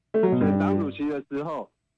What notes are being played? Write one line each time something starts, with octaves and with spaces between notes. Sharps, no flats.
A3
F#3
B2
G2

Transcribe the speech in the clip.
选党主席的时候。